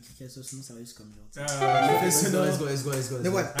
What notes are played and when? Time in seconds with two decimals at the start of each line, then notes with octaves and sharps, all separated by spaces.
1.61 G4
1.68 F#5
1.74 F5
1.81 G5
1.88 A4